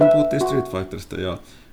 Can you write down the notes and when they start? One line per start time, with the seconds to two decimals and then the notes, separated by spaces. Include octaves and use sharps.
0.01 B4 E5
0.41 F#4